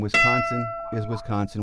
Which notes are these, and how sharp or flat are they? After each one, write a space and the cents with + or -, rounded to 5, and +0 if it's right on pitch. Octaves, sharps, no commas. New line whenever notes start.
E5 +30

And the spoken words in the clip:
Wisconsin is Wisconsin.